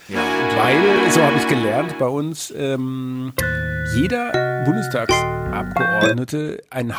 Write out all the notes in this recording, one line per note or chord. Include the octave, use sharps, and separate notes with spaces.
A#3 D4 E4 F#4 G#5
D#2 A2 D#3 C5 F#6 A6 B6
C3 F#4 D#5 F6 A#6
D#1 F#4 A4 D#5 G5 C6 C7
G1 F#3 B3
F3 F5 C#6 G6
F#2 G#3 E4 C5 C#5 D#7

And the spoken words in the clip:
Ja, und- Weil, so habe ich gelernt bei uns, ähm, jeder Bundestagsabgeordnete einen